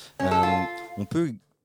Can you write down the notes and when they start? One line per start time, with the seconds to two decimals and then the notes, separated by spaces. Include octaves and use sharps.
0.20 C#4
0.31 A4
0.43 F4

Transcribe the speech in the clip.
on peut